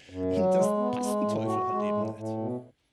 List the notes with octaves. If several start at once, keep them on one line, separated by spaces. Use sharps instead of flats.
F#2
F#3
G#3
B3
G#3
A2
F#4
G#3
A2
A2
B2